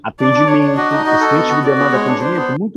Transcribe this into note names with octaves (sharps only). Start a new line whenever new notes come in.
D4 D5
D4
D4 C#5
D4
F#4 D#5
D#4
F#4
A4
B3
F#4
F#4 D5
B3
G#3 C#5
D4
D4 C5
B3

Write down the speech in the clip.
atendimento. Esse cliente me demanda atendimento? Muito